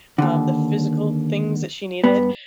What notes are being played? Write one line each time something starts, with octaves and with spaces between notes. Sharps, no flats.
D#2 D3
G2 B3